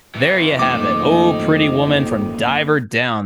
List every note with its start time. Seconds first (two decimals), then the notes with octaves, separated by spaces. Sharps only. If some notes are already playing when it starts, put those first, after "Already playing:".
0.15 F2 E3
0.59 B1 F2 D#3 A3 A#3 D6
1.87 G1 A#3 C#4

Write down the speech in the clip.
There you have it. Oh, Pretty Woman from Diver Down.